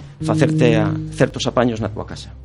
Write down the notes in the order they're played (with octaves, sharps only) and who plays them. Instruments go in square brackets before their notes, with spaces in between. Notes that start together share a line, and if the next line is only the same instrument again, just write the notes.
[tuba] D#3